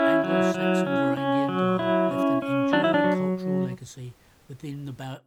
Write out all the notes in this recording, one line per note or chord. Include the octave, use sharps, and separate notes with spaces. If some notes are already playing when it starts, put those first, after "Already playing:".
Already playing: C#4 E4
F#3
F#3
C#4
C#4
F#3
F#3 E4
C#4
C#4
F#3 D4
E4
D4
F#3